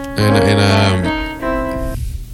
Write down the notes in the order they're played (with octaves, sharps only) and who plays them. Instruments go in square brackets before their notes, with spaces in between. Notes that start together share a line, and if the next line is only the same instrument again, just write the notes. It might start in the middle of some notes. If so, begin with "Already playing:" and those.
Already playing: [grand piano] C#4
C4
[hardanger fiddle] A#3 [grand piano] C#4
[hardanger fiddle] A3
D#4
[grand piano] C4 [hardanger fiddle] E4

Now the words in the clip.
and and um